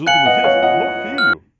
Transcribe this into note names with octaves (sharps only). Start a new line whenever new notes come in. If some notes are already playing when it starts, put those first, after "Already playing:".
F5 G#5 F#6 C#7 F#7
D#5 F#5
C#5 F5
D#5 F#5
F6